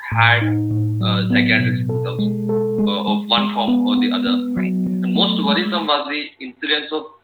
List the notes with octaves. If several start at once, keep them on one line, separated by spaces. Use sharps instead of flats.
A2
D#4
A2
F#3
B3
B2
A4
G#3
A4
G#3
G#3
G#3
B3
B3
B3
F#3
F#3
A3
G#3